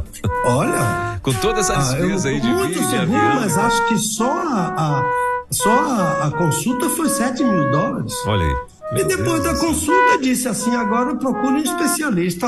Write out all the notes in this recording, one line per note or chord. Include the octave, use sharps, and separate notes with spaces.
B4
F4
F#4
D#4
F4
F#4
G#4
A#4
F4
F#4
B4
B4
C#5
A#4
B4
C#5
C#5
B4
D#5
C#5
B4
B4
G#4
F4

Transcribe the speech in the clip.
olha, Com toda essa ah, despesa aí tô de muito vídeo, de seguro, avião, mas e tal. acho que só a, a- só a, a consulta foi 7 mil dólares. Olha aí. E Meu depois Deus da consulta disse assim, agora procure um especialista.